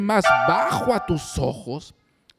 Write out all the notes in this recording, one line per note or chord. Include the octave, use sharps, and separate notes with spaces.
E5 F#5 G5 A5 D6 F6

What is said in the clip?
más bajo a tus ojos,